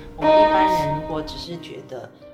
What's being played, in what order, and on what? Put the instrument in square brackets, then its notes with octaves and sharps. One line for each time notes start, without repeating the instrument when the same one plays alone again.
[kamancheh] D#4